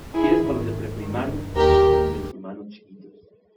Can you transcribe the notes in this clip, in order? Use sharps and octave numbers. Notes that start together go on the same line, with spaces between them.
E4 G#4
G#2 D#3
G2 D#3
D#2 D#3 G4 A#4